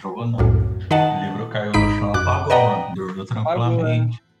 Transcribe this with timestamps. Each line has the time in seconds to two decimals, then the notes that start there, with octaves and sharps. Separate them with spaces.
0.38 C2 F#2 A2
0.91 D#3 D#4 D#5 F#5 A5
1.74 G#1 G#2 D#4 B5 B6 D7
2.14 F#2 D6 F#6
2.50 B4 D5 D#5 F#5 G5 A#5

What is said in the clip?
Jogou não. O livro caiu no chão, apagou, mano. Dormiu tranquilamente.